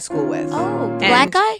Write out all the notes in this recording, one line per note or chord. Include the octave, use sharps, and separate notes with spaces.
D#3 C#4 F4
A#2 A#3 C#4 F4
D#3 G#3 C#4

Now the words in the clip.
school with. Oh, the black guy?